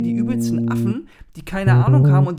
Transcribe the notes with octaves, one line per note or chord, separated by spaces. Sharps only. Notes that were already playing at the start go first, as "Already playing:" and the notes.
Already playing: A#2
B2
C3
D3
C#3